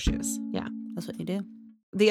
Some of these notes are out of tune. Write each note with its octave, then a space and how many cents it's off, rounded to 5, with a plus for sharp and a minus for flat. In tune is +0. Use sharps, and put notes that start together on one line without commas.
A3 +35 C#4 +25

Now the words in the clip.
shoes. Yeah. That's what you do. The